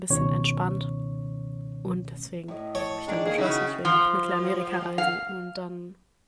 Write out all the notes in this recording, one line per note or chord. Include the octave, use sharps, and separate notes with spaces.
C#2 B2 D#3 C#4 C#5
A2 D#5
C#5 A5
D#3 G#3 D4
A#3 G#4
C#3 D#4 E4 F#4
F3
F5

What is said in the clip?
bisschen entspannt. Und deswegen habe ich dann beschlossen, ich will nach Mittelamerika reisen. Und dann